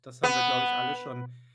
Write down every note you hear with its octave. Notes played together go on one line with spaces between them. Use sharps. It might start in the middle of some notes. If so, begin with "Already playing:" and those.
B3